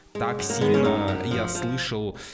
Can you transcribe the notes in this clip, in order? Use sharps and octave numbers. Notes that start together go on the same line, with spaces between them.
G#3
F#2
A#3
G#3 B3
C#4
F#2 D#4
F#2
F3
F3